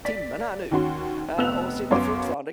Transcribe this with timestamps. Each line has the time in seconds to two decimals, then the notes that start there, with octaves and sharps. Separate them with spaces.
0.05 D5 B6
0.71 D#2 C#4 F#4 C6
1.37 F1 B3 E6 F#6 F7
1.91 F#2 B3 C#5 F5 C6 D6